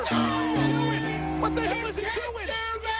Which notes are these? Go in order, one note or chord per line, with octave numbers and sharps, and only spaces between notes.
A#2 A#3 D#4 A#4
C#3
D#3 F#3 C4 F#4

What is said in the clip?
What is he doing? What the hell is he doing?